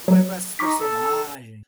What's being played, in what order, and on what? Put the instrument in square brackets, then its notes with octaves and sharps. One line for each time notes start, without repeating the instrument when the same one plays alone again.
[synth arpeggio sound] F#3
[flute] D#4 [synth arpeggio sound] C#6 D6 B6
[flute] A4